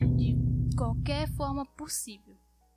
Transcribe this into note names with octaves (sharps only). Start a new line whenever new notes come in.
A1 D#2 B2